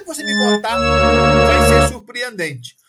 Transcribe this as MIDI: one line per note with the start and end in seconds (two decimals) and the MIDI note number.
0.22 0.55 56
0.22 0.55 93
0.70 1.85 38
0.70 1.85 58
0.70 1.85 73
0.70 1.85 88